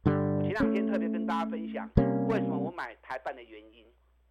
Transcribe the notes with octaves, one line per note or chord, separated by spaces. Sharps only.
G2 D3 G3
A3 C#4
C3 G3 A#3 C#4